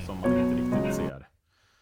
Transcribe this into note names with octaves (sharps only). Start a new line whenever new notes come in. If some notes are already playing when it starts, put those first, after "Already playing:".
B2 F#3 B3 C#5
C#2 C#3 F#3 D#5